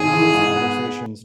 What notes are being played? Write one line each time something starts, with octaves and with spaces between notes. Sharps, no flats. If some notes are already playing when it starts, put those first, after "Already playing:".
Already playing: G#1 G#4
E3
G#2
B3